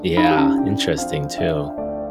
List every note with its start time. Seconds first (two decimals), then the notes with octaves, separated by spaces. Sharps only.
0.17 D#4
0.24 F5
0.31 G4
0.38 C#4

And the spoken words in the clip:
Yeah, interesting too.